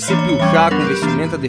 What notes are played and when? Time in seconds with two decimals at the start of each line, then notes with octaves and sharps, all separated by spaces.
0.08 E3 A#3 D4 C#5
0.19 C#5
0.29 C#5
0.39 E3 G3 C#4 C#5
0.55 B4
0.71 F#3 B3 D4 A#4
0.81 A#4
0.87 G4
1.02 E3 A#3 D4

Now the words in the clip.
se pilchar com vestimenta de